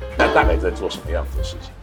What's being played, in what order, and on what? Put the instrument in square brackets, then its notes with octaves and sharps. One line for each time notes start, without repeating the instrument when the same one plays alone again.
[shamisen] D#4 E4 A4